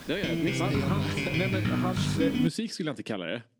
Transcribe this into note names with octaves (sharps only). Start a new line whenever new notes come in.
E3
C3
F#1
G1
G2
C#3
B2
G#2
B1
G1
C#4
B3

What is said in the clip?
Det har jag helt missat. Han, han, nej men han, musik skulle jag inte kalla det.